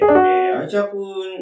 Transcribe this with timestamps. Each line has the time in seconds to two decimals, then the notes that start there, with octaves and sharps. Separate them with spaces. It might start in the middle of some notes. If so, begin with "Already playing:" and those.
0.02 G#4
0.08 D4
0.15 F#4